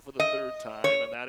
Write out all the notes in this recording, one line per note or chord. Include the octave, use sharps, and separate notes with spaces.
D#5
C#5